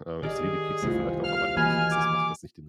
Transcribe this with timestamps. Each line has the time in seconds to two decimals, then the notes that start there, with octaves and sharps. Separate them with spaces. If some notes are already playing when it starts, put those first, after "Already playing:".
0.23 D#3 G4 G#4 A#4 D5 D#5
0.83 C2 D#3 A3 E4 F4
1.24 F5 F6
1.57 E3 A#3 F#4 D#5 G#5 B5 F6
1.92 D6